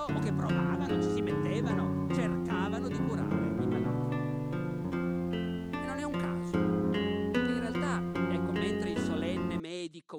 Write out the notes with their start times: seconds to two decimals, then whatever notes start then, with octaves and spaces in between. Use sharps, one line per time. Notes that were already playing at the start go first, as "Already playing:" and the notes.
0.09 F#2 A2 D3
0.29 F#2
0.48 F2 F3
0.69 F#2
0.89 F2 G#2 G#3
1.30 D3
1.63 F2
1.70 F#2 D3
2.10 F2 F3
2.51 F#2 G#3
2.91 D3
2.99 F2
3.10 F#2
3.21 G#2
3.31 F#2 A2 F3
3.58 G#2 B2
3.72 A3
3.85 B2 D3
4.12 D4
4.53 F3
4.84 F#2
4.92 F2 F3
5.33 A3
5.73 D4
6.14 F3
6.53 F2 G#2 F3
6.84 F2
6.94 F#2 G#3
7.34 F2 B3
7.75 F3
8.15 F#2 F3
8.56 G#3
8.96 F#2 A2 B3
9.36 F3